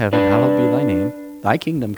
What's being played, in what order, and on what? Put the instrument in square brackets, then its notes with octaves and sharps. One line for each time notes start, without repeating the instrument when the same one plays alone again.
[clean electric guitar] D4 B4